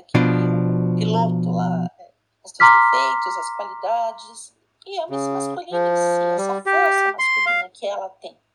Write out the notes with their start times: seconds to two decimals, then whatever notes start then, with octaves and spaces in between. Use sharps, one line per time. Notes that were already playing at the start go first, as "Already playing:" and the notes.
0.15 B2 F3 D4
2.60 A#5 C6 D6 F6 B6
5.10 C#3
5.72 F3
6.37 G3
6.66 G4
7.19 C6
7.46 F5